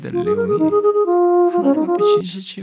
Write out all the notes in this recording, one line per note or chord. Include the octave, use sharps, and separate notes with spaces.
F4
G#4
A#4
G#4
D#4
G#4
G#4
G#4
F4
F4
C#4
D#4
F4
G#4